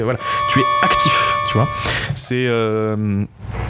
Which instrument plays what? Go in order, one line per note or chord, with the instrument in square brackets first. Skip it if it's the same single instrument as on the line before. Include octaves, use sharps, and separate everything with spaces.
[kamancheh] D5 C#6